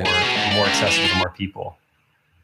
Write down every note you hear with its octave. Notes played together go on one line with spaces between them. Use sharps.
G#4
B2
G#2
D5
C#2
E3
F4